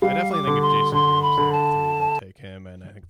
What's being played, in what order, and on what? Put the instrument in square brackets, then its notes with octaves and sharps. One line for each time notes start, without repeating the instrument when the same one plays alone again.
[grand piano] G3 [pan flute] F5
[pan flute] D6
[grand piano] D3
[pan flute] C6
[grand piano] D3 [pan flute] C6
[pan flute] B5
[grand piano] D3
[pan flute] A5